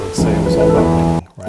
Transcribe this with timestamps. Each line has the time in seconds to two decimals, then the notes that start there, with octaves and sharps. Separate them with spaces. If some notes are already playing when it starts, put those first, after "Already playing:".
Already playing: A4
0.18 C#2 C#3 E3
0.46 B4
0.61 B4
0.69 A4
0.74 E2 E3 B4